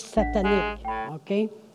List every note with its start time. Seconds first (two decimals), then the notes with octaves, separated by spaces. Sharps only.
0.17 A1 D4 F#5 B6
0.44 G#3
0.85 A2 G5 B5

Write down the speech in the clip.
sataniques. OK?